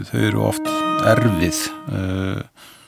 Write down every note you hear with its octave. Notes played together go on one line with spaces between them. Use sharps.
D#4
D#5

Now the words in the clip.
þau eru oft erfið. Uh,